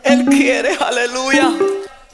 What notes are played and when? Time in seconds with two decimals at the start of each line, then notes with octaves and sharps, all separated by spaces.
0.09 B3
0.27 C#4
1.33 D4
1.42 E4
1.60 G4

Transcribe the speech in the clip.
Él quiere, aleluya,